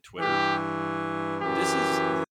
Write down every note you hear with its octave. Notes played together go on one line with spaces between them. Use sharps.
G2 E3 G4
F#2 E3 G4